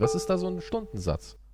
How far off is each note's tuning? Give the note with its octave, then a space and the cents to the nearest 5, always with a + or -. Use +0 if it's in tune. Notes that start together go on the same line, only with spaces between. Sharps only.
A4 +0 G5 +10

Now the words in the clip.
Was ist da so ein Stundensatz?